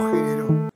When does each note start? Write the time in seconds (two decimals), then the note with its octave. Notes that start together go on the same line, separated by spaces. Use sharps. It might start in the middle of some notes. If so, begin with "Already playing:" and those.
Already playing: A3 A4
0.13 F4
0.49 D#3